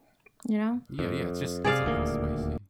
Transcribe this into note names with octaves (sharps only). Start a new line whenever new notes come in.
F2
C3 G#4 D5 F5
D#1 D2 A#3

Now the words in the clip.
You know, Yeah, yeah. It's just it's a little spicy.